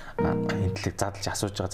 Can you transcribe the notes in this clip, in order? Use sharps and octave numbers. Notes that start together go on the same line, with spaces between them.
A#2 F3 G#3 B3 D#4 A#4
B2 F#3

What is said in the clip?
энэ талыг задлж асууж байгаа.